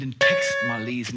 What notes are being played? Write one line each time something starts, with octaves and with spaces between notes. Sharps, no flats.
C#5 A6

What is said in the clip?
den Text mal lesen.